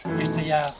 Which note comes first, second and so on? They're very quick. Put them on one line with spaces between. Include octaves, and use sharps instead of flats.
F#2 E3 A3 D#3 B2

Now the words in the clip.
Este ya,